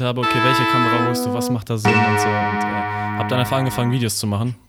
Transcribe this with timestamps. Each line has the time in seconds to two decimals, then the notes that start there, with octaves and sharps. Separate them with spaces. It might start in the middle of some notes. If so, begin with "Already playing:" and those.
0.23 E4 A4
0.92 B3
1.85 G#2 E7